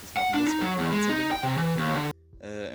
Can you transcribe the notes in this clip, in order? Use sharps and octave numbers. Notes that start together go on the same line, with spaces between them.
F#5
D4
D#4
F#3
E2
G#3
D#4
G5
C3
E3
D#2
D3